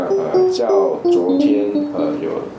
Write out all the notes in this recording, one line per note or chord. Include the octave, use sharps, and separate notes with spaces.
G4
F#4
G4
F4
C#4
D4
D4
D4